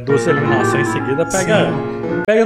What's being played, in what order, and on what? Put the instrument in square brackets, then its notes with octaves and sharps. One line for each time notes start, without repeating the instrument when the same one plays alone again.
[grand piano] A#2 [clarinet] A#4
[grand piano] C#3 [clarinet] A4
[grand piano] A#2
[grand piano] A2 [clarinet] F4
[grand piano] A#2
[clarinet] G4
F4
E4
C#4
[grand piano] C#3
A#2
C#3
E3
[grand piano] F3 [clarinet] D4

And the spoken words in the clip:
duas eliminações em seguida, pega, pega